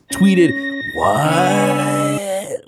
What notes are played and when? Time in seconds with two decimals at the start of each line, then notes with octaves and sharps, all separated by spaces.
0.11 C#4 A#6
1.25 C#3 B3 D4 C#5 G#5 E6